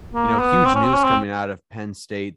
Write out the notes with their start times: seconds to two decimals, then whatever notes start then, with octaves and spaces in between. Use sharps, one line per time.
0.13 A#3
0.39 B3
0.65 C4
0.75 C#4
0.85 C4
0.94 C#4
1.04 C4